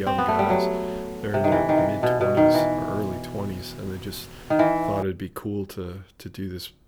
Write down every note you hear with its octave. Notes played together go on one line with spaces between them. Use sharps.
C4
B3
A3
G3
F#3
C3
D#3
E3
D#3
E3
B2
B2
D#3
E3
D#3
E3